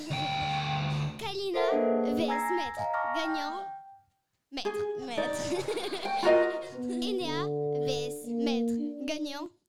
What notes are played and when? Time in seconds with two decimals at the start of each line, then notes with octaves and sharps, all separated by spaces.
0.11 D2 G5
1.54 A4 A#4 C5 E5 F#5 A5
1.69 A#3 D4 G#4 B4 D#5 F#5
2.28 G#5 A#5 E6 G#6 A#6 C7
2.77 D#5 F5 G#5 A#5
2.94 A5 C#6 D6 F6 A#6
3.24 G5
4.65 G#4
5.17 D#4 D5
6.05 G5
6.23 F4 F#4 A#4 D#5
6.74 B3
7.22 D3
8.24 A#3
8.79 D4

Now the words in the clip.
Kalina vs Maître. Gagnant. Maître. Maître. Enea vs Maître. Gagnant.